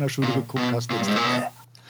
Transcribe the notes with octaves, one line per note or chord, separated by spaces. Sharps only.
A#2
B2
A#2
G2
G#2
A#2
B2